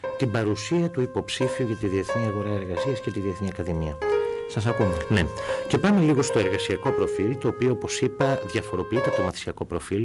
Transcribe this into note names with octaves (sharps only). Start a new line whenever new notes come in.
C5
C5
C#5
C5
G#4
A#4
C#5
C5
C#5
C5
A#4
C5
A#4
G#4
C5
C#5
C5
C#5